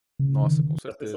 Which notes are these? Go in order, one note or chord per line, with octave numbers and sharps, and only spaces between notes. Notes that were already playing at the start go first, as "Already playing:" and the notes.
C#3
D#3